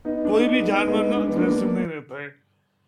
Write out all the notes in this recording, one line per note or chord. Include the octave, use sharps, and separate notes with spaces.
B3 D#4
D4
B3 D#4
G#3 B3
G#3 B3
D4
B3
A#3 D4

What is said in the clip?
कोई भी जानवर ना अग्रेसिव नहीं रहता है।